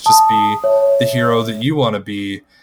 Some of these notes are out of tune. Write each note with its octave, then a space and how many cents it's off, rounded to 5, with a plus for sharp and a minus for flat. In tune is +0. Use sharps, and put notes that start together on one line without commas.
A5 +0 D#6 +0
C#5 +0 E5 +0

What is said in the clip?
Just be the hero that you want to be